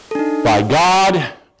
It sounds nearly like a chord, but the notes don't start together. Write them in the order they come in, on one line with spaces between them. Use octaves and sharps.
A4 D4 D#4